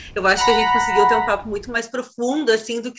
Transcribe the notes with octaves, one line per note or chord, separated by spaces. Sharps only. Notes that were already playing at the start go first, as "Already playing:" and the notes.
F#5 A#5 B5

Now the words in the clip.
eu acho que a gente conseguiu ter um papo muito mais profundo, assim, do que